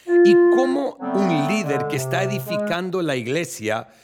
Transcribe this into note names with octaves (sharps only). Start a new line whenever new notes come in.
F4
D3 F#3 G3 A3 B3 C4
D3 G#3
C3
G#3